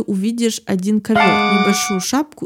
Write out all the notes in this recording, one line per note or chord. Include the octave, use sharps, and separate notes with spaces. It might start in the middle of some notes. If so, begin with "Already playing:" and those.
G#3 F5 F#5 A5 D6